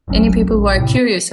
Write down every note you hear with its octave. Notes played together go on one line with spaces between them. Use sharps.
F#1 B1 F#3 C#4
A#1
A2 C3